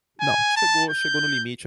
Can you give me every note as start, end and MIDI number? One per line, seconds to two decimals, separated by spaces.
0.20 0.54 80
0.56 0.84 81
0.90 1.45 91